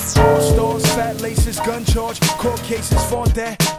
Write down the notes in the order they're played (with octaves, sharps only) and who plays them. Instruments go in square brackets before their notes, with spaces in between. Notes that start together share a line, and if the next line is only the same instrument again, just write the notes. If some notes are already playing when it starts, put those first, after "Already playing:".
[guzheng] F2 A2 D3 A#4